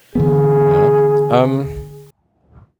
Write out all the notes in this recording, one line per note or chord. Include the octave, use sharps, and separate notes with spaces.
D3 E3 B3 G#4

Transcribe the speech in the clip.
Ja, ähm,